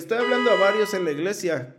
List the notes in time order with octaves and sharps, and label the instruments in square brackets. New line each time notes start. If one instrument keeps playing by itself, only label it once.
[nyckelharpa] G#4 B5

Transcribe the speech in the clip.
estoy hablando a varios en la iglesia